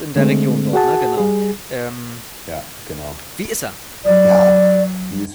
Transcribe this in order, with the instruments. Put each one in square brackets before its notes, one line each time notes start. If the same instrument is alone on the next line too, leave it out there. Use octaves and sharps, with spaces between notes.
[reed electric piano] D3 G#3 A3 C4
F#4 G#4 F#5 A5
G3 G#4
[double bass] F#3 [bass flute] D5